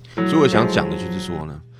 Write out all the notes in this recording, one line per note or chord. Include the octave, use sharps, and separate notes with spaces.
A2 F#3
F3 G#3